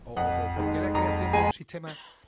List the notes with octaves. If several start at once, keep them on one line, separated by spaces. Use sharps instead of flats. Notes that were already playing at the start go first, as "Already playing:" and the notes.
F2 F#5
D#3 G#3
F2 A#5
G#3 G#5